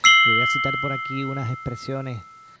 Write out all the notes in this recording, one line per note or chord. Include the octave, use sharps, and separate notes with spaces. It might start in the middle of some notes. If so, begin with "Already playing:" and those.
E6 C7 F#7 G7